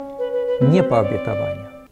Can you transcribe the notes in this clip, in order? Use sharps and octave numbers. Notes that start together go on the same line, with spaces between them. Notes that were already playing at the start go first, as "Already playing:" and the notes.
Already playing: C#4
B4
B4
B4
C4 B4
C5
C#5
D5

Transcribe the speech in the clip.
Не по обетованию.